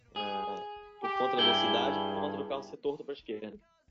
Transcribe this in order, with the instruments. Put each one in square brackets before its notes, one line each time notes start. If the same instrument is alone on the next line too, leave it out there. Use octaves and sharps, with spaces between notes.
[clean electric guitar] G#4
[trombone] G4
[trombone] G2 [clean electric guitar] E4 G#4 G5